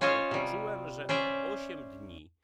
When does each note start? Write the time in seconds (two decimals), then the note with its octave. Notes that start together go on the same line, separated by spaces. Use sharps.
0.01 C#4 F4 C5 C#5 D#5
0.31 C3 G3
1.09 C#4 C5 D5 E5